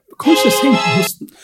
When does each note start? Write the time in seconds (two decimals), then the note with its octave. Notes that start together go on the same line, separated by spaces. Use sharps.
0.24 G#4 C5
0.72 G#4 E5 A5 E6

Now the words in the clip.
kanskje sent på høsten.